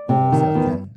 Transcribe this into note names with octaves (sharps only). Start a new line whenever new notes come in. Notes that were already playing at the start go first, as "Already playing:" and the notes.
Already playing: D5
C3
D#3
E2